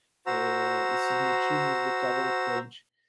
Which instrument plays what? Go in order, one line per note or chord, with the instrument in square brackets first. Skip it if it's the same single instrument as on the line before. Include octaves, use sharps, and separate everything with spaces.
[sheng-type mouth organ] F#4 C5 A#5 E6